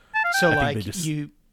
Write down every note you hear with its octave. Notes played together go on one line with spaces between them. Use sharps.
A5
F5
G5